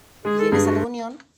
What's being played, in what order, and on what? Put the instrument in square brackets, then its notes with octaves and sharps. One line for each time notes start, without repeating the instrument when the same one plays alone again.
[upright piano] G#3 [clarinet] G#4
[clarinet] A4
[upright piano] G2 [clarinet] G#4
[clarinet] F#4